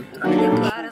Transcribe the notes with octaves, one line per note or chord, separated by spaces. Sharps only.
D#3 F#3 A#3 D4 F#4
A4
A#2 G3